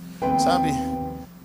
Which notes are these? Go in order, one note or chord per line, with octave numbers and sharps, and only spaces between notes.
D#2 B3 C4 B4 G5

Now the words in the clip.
sabe?